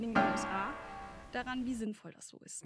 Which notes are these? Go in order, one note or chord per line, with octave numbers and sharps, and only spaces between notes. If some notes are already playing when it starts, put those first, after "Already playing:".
C2 A2 D4 C#5 G5 F6